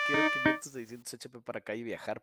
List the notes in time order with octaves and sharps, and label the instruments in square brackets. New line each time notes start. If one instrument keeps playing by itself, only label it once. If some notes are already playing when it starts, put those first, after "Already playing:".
Already playing: [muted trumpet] D5
[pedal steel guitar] D#4
D#4